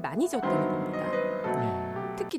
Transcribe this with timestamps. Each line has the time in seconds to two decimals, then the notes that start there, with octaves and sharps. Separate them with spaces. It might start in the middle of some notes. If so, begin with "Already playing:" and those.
Already playing: A2 E3 B3
0.34 F#5
0.43 G2 D#3 F#3 B3 C5 E5
0.93 D#5
1.04 C5
1.13 B4 D#5
1.44 B2 F#3 A3 A4
1.96 G4